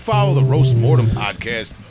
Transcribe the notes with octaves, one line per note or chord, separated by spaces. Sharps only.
C3
C#3
C3
C3
A#2
C3
A#2
A2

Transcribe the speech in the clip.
follow the Roast Mortem podcast